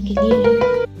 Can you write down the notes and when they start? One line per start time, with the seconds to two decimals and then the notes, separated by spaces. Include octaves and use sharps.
0.17 C#5
0.31 B4
0.44 A#4
0.61 B4